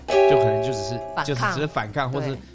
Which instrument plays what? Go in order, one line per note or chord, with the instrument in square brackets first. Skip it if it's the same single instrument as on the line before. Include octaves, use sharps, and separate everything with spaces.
[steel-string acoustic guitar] G4 C#5 E5 G#5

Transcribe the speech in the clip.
就可能就只是就只是反抗，或是